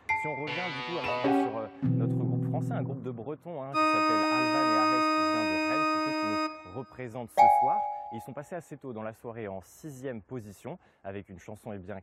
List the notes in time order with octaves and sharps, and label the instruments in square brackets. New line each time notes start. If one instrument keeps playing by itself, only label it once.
[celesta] A5 C7 [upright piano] D7
[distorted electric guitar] B2
[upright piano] D#5 B5 E7
[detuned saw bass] C#4 [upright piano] G4 F#5
[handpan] B2 D3 E3 F#3 B3 C4
[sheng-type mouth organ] D#4 D#6
[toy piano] D5 F5 G5 G#5